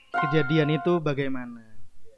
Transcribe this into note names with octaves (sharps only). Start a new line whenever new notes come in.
F5 F#5 C6